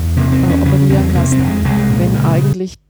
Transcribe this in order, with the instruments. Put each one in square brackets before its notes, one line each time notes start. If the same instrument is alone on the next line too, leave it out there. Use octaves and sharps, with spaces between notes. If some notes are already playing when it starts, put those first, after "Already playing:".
Already playing: [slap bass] E2
C3 A#3
C4
E2
C#4
C#3 C#4
E2 C4
G#3
C3 A#3
C4
F2
G#3
C2 G#3
A#2
C#3